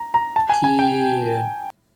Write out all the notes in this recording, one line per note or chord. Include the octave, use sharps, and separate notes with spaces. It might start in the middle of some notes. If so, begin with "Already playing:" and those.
Already playing: A#5
A#5
A5
G#5
G#5
G5